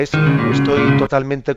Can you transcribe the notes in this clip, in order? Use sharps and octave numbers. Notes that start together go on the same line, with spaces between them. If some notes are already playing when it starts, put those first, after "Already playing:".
G#2 D#3
C#3
A#2 F#3
C#3
G#2
A#2
C#3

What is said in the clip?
es, estoy totalmente